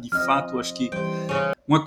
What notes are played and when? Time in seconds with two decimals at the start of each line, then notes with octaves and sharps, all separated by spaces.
0.12 F3 C4 D#5 F6
0.92 E3 G3 C5 G5
1.29 C#3 C#4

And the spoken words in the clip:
De fato, acho que uma